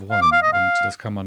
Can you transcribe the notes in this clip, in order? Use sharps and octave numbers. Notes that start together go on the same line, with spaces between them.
F5
D6
F5
D#5
F5